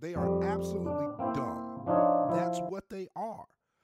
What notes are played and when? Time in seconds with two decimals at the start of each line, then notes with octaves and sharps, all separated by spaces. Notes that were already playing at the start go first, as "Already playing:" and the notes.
0.16 F2 G3
0.86 D4
1.19 A#3 C4 E4 C5
1.86 F3 D4 D#4 F4 C#5
2.29 F3 E4